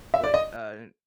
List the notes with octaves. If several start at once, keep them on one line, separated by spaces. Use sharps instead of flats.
E5
D5
D#5